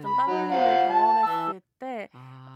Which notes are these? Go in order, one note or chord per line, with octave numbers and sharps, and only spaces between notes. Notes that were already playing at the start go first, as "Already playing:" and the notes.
B5
F#3
F4 C5 F#5
A5
E3 E6